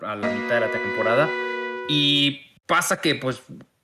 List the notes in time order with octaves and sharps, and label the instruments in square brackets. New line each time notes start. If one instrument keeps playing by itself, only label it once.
[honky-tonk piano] A#3 A#4 D#5 [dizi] F#4 [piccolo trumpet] B4 [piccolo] B6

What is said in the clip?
a la mitad de la temporada. Y pasa que, pues,